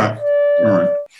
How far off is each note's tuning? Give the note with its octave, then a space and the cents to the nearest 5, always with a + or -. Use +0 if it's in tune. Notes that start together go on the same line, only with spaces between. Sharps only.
D5 -20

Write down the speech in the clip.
that. Okay, all right.